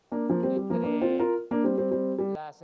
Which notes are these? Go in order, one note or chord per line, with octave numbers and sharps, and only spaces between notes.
A#3 D4
F3 A#3
G3 C4
G3
F3 A#3
A#3 D4
C4 F4
F4 A#4
A#3 D4
G3 C4
G3 C4
G3 C4
G3